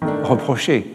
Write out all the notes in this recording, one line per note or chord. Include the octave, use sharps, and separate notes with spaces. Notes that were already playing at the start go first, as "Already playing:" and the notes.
D#3 A3 D4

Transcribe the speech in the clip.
reprochée.